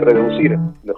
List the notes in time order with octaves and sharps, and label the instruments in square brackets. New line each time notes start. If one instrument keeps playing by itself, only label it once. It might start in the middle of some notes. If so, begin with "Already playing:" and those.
Already playing: [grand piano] D3
[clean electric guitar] A3 E4 B4 D5
E3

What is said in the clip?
reducir los